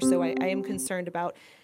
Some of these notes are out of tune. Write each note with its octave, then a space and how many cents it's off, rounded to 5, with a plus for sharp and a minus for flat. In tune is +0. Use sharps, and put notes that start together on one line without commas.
C4 +0 G4 +0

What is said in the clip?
So I, I am concerned about